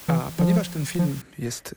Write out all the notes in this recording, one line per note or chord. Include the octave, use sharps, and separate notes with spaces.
E3
F3
F3